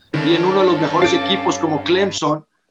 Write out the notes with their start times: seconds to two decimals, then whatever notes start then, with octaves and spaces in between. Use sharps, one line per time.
0.14 G2 D#3 C#4 A4
1.02 F5 D6 A6 D7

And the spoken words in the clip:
y en uno de los mejores equipos como Clemson,